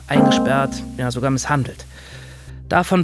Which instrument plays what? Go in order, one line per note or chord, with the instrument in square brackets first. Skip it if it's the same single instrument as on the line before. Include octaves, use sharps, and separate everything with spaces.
[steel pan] G#3 A#3 C4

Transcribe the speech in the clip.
eingesperrt, ja sogar misshandelt. Davon